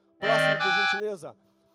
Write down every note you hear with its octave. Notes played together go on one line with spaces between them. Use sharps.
D#3 C4 D5 D#5
G5 G#5 D6 E6 F#6 G#6